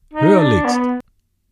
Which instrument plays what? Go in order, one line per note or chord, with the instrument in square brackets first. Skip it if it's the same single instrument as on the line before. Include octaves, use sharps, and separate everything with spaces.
[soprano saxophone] D#4
D4
B3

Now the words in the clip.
höher liegst.